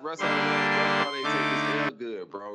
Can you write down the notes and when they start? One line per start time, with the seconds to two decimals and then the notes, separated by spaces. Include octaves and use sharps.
0.19 D3 G3 A#3 D4 C6
0.71 C6
1.23 D3 A3 D#4 D6